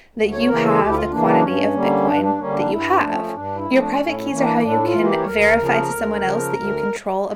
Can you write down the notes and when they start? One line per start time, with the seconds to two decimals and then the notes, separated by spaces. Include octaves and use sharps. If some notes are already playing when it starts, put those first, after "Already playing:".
0.15 D2
0.32 C#5
0.47 C#3 E3 A#3 A#4
0.64 A4
0.78 D2 G4
0.89 E4
0.94 F4
1.10 C#3 E3 A#3 D4
1.27 D4
1.42 G2 C#4
1.75 D3 G3 A#3
2.06 G2 D4
2.23 D4
2.38 D3 G3 A#3 C#4
2.54 D4
2.70 G2 E4
2.92 D4
3.02 F3 A3
3.13 C#4
3.24 C#4
3.34 G2 D4
3.56 E4
3.66 F3 A3
3.77 D4
3.97 A2 C#4
4.20 C#4
4.30 E3 A#3
4.40 D4
4.62 A2 D4
4.83 F4
4.93 E3 A#3
5.04 G4
5.21 C#5
5.25 D2 A#4
5.57 C#3 F3
5.90 D2
6.21 C#3 F3
6.52 D2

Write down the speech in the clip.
that you have the quantity of Bitcoin that you have. Your private keys are how you can verify to someone else that you control a